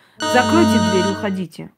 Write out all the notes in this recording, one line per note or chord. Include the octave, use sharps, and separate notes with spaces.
G2 A3 D#4 F#6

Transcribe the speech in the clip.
Закройте дверь, уходите.